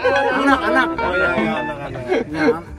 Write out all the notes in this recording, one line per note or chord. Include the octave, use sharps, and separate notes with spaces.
G#5
C#4
E4
A#4
F6
A3
A5